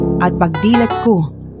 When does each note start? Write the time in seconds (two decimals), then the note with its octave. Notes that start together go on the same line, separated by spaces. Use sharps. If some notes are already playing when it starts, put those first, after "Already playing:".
Already playing: C#2 C#3 F3 A3
0.54 B4
0.74 G#4 B4
0.90 F#4 A4